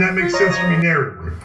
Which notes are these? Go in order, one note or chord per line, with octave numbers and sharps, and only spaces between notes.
F4
C#5 D#5 A#5
F3 C#5 A#5 D#6
F2